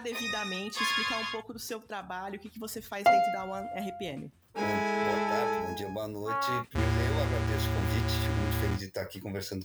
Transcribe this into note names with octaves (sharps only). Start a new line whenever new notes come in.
D#6 A#6
C6 C#6 D#6 F6 G#6 A6
F5
G#3 E4 A4 G#5
C#4
D#2 A2